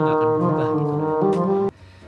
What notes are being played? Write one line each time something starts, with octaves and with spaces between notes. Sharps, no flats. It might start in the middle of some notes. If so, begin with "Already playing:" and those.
Already playing: D#3
F3
D#3
D3
D#3
G3
F3
G3